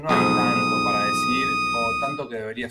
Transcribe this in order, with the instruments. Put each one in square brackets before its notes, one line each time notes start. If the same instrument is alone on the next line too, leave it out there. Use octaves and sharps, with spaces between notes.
[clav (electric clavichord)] B1 F2 G#2 [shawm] D#6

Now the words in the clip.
no hay tanto para decir o tanto que debería